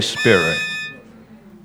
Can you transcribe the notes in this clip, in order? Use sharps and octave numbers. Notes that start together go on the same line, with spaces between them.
D#6 A6